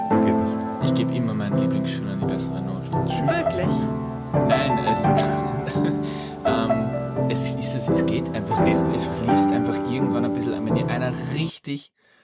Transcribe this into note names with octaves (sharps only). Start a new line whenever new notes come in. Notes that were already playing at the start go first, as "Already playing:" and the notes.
Already playing: A3 G5 A5
A2 A3 C4 E4 A5
C3 E3 C4
C3 E3 C4
C2 C3 E3
C2 C3 E3 A5
G5
E5
E5
D2 C3 A3
D2 C3 A3 D5
E5
A5
A5
D2 D3 G3 G5
E5
G5
D2 D3 G3
C2 C3 A3 E5
E5
D5
C2 C3 A3 D5
E2 E3 G3 C4 E4
A5
E2 E3 G3 C4 E4 G5
G2 G3 D4 G5
G2 G3 D4
D2 C3 E3 A3 C4